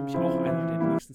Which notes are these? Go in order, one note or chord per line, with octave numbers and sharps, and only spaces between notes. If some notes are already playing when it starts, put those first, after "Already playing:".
Already playing: C#3
F3 C4 E4
E3
G3 A#3 E4